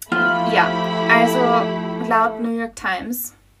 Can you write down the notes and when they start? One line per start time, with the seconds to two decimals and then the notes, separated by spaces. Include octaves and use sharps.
0.12 F3 A3 E4 F4 G4 C5 B5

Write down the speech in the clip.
ja, also laut New York Times,